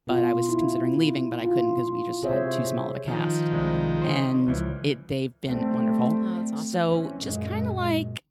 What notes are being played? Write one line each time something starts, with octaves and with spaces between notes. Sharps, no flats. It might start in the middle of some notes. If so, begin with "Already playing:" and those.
B2 F4
E4
F4
C3 G#4 C5 C#5 E5
D#3 F3
C2 G#3
C5 C#5 D#5
C#2 E3 F3
G3 A3 C4
E3 C4 C#4
F#2 A#2 G#3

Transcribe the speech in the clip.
But I was considering leaving, but I couldn't because we just had too small of a cast. And it they've been wonderful. Oh, that's awesome. So just kind of like